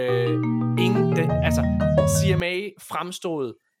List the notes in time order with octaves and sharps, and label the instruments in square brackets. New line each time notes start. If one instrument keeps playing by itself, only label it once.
[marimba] B2 [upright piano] G4
[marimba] D#4
A#3
B2
[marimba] A#3 [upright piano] G#4
[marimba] E3 [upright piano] G4
[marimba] C#3 [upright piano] G#4
[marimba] E2 [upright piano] D#5
[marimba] A#3 [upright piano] D#5
[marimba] G3
[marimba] D#3 [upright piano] D#5
[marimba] G2 [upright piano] C#5
[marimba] D#3